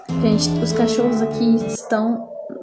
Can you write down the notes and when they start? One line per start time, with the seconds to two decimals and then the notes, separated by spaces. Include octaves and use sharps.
0.09 E2 C4
0.32 D4
0.40 E2
0.55 E4
0.70 A3
0.78 E5
1.00 D2
1.31 D2
1.60 G3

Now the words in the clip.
Gente, os cachorros aqui estão